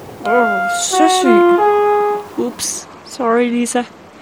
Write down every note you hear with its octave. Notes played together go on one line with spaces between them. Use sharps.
F5
F#4
F4
G#4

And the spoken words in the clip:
oh, søsyg. Ups, sorry Lisa.